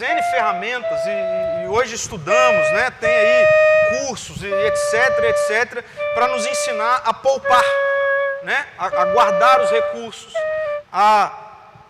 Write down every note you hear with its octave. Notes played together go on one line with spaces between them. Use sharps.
F5
E5
D#5
D#5
D5
D5
C#5
D5
E5
D#5
D5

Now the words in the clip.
N ferramentas e, e hoje estudamos, né, tem aí cursos e etc, etc, para nos ensinar a poupar, né, a, a guardar os recursos, a,